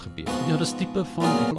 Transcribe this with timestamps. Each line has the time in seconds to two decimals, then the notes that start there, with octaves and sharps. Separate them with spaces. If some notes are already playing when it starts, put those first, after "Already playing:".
Already playing: F2
0.27 G#2 F3 B3 F#4
1.20 A#2 F#3 B3 F4 G#4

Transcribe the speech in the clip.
gebeur. Ja, dis tipe van ek wil